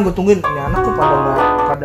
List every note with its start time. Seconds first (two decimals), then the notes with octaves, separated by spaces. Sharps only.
0.44 C5 C#5 D6
0.76 F#4
1.01 D#4 F4 G#4
1.36 B3 D4 B4
1.58 D4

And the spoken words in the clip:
gue tungguin ini anak kok pada nggak pada